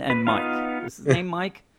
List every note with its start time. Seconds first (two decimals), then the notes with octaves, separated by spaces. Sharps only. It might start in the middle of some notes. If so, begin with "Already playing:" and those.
0.10 B4
0.27 B3 D#4 F4 F5